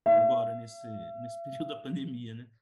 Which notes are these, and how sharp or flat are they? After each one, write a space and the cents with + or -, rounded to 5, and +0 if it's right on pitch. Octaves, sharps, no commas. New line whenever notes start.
E5 +40